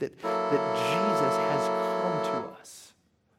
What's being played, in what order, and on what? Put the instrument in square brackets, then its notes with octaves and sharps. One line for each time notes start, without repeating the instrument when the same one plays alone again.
[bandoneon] F#3 A#3 E4 A4